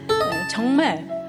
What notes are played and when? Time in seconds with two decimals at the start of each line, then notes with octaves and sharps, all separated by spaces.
0.09 A4
0.21 D#5
0.32 A5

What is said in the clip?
정말